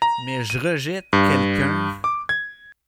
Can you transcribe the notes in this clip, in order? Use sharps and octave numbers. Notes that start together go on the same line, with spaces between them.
A#5
D#7
G2
D6
G#6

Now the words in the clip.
mais je rejette quelqu'un.